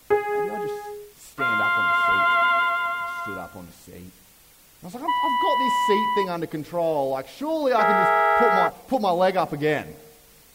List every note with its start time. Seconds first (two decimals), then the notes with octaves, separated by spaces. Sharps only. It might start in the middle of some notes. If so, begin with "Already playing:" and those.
0.10 G#4
1.39 F5 C6
5.08 B5
7.78 G#4 A#4 E5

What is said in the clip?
maybe I'll just stand up on the seat. I stood up on the seat. I was like, I've, got this seat thing under control. Like, surely I can just put my, put my leg up again.